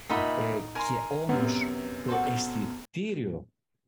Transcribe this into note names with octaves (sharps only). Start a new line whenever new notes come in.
A#2 D#4 D#5 E5 F#5 B5
A#4 G#5 A#5 C6
F#2 C3 B3
F#4 A4 C5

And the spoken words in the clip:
ε, και όμως το αισθητήριο